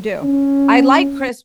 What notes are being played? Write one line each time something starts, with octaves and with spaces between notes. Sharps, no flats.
C#4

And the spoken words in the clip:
do. I like Chris